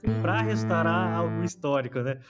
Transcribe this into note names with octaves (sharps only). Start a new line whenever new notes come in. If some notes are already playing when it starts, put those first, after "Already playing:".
A2 A3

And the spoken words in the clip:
para restaurar algo histórico, né?